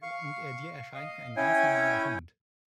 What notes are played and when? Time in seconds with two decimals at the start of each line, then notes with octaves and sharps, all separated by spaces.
0.02 F5 C#6
0.94 D#5 F5
1.36 C#4 E4 C#5 G5 G#5